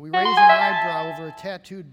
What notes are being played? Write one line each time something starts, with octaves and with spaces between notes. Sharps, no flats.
F#4
C6
G#5
E5
A5